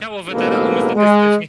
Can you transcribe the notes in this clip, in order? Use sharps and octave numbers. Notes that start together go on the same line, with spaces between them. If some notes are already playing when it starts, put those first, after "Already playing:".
A1 G#2 B2 A#3 A4 B4
G#3